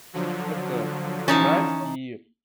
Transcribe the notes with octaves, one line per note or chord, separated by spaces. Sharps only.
D3 F3 F#3
E3 C#4 D#4 A5